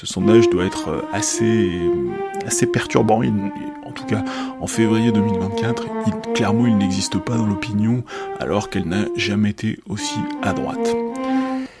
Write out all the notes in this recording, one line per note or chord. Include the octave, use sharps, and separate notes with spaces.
F4
D#4
D#4
F4
F4
G4
F4
D#4
D4
C4
A#3
A#3
A#3
A3
A#3
C4
D#4
G4
G4
F4
D4
C4
A#3
C4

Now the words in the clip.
doit être euh, assez, assez perturbant. en tout cas, en février 2024, clairement, il n'existe pas dans l'opinion, alors qu'elle n'a jamais été aussi à droite.